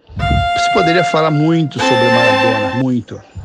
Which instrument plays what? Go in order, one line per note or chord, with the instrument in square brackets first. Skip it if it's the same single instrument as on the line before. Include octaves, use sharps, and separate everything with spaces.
[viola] F5
C4 A5